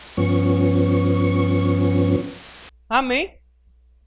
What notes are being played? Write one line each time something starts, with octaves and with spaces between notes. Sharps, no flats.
G2 F3 B3 C#4 C#6